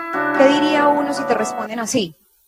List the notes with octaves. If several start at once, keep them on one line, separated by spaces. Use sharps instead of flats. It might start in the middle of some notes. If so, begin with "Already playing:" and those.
Already playing: E4
C#3 D4 F#4
A3 F#4 A4
F#3
B3
C#3
B3 D5 F#5
B3 C#5 E5